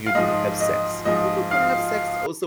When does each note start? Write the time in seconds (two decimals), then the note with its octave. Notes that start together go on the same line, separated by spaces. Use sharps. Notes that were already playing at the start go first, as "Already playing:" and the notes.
0.06 F5
0.15 G#2 F3 D#5
0.60 D#5
1.05 G#2 F3 D#5
1.51 F5